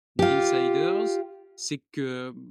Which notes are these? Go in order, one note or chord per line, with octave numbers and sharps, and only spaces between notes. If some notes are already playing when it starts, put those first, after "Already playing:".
F4 G4